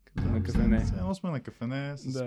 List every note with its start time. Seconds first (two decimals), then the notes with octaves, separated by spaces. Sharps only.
0.18 F#2
0.55 G#3 A#3
0.77 F2